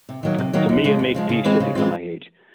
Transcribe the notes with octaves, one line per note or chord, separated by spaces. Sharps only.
C3
D#3 F#3 A#3
C3
D#3 F#3 A#3
D#2
C#3 F3 G#3
D#2
C#3 F3 G#3
C#3
E3 G#3 C4 F4
C#3
E3 G#3 C4 F4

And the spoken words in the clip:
To me, it make peace shall become my age.